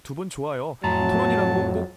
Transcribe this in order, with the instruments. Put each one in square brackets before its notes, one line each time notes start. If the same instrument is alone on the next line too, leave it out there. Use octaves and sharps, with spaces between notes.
[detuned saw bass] F2 [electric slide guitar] A2 A#5 [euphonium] F#3 [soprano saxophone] A5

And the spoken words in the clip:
두분 좋아요. 토론이라고 꼭